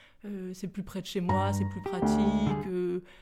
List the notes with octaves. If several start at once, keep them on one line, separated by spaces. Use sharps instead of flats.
G2 A#5
G4
D2
D3 G3 G#4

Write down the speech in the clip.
euh, c'est plus près de chez moi, c'est plus pratique, euh,